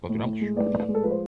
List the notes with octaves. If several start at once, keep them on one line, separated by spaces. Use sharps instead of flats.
A2
A2
G#3
A2 B4 D5
A2
G#3
A4
F3 B4
C5